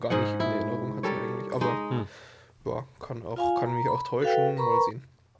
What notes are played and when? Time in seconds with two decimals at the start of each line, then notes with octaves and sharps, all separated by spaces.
0.10 G#2 D#4 G#4 F#5
0.40 E4
1.03 G3 A4 A#4 C#5
1.61 G#3 D#4
3.36 F4 F5 G#5
3.66 A#5
3.88 B5
4.21 F#4 A4 B4 F5 G5
4.57 A#4 B4 A#5 B5 C#6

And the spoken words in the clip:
gar nicht in Erinnerung hatte eigentlich. Aber Hm. ja, kann auch, kann mich auch täuschen, mal sehen.